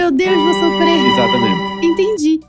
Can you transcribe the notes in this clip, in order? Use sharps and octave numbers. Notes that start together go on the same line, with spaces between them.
G3 B5